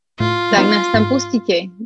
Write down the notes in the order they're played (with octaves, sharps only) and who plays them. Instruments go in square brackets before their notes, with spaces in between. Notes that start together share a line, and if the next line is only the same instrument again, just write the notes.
[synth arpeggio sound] A2 [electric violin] F4
[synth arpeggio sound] F#3 B3 D#4
G#2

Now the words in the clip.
tak nás tam pustíte